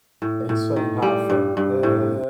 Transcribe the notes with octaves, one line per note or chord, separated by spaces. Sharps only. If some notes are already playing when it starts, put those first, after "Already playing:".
A2
A2
D#3
G3
G2
G2
A2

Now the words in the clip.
É isso aí, Rafa.